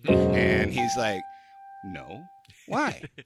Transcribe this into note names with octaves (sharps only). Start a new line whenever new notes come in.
E1 F#2 C#3 F#4 C5 D#5
G5